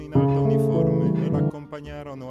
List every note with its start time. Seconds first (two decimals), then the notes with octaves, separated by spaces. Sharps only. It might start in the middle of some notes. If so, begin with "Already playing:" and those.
0.15 C#3
0.45 A3
0.74 E3
1.03 G3
1.32 D3